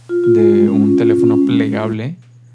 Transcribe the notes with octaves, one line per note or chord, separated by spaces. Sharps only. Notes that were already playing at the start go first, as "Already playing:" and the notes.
F4
F4
G#3
G#3
C#4
F4
F4
C#4
C#4
G#3
G#3
F4